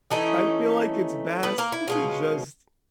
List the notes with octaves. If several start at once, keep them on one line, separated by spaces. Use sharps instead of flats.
E3 A3 C#4 D#4 E4 D#5
B3 B4
A#3 A#4
E4
B2 G#3 C#4 F4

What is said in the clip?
I feel like it's best to just